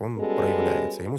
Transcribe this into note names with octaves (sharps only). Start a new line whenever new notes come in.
G3 G#3 B3 C#4 F#4 A4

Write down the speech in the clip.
он проявляется. Ему